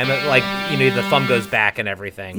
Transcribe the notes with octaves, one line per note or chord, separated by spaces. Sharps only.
G3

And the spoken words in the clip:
I'm a, like you know the thumb goes back and everything.